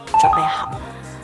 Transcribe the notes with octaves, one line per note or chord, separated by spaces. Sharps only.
A5
G5
D#6